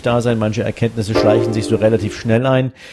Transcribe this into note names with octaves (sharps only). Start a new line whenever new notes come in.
D4 F4 G4 A4 C5 D#5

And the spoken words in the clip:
da sein, manche Erkenntnisse schleichen sich so relativ schnell ein.